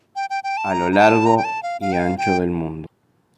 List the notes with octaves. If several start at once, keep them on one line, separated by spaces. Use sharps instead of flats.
G5
G5
G5
A5
A#5
A#5
A5
A#5
G5
A5
F5
F5
G5
F5
G5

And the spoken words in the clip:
a lo largo y ancho del mundo.